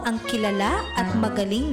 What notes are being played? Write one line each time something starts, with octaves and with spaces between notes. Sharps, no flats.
C#5
C5
C5
A#5
F#3
G2
B3